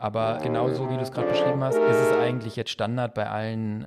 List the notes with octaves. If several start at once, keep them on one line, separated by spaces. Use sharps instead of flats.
D#2
C3
F2 C#3 F3 D4 A4 D5
A3 D#4 G4 G#4 A#4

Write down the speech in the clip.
Aber genauso wie du es gerade beschrieben hast, ist es eigentlich jetzt Standard bei allen,